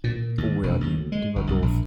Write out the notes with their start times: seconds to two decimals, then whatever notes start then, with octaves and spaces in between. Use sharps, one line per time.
0.04 A#2
0.16 A#2
0.38 D#2
0.63 E1
0.81 D#2
0.95 D2
1.12 G#3
1.36 G1
1.47 C2
1.62 A#1